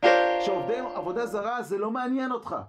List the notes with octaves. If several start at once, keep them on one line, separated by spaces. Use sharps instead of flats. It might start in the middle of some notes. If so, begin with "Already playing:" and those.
D4 F4 G4 A#4 C5 C#5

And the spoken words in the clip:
שעובדי עבודה זרה, זה לא מעניין אותך.